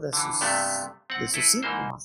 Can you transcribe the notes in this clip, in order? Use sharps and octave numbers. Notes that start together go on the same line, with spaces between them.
D3 E3
G2 C3 A3 B3
C4 F#5
E4 A4 B4
G#2 E3 A#3 C5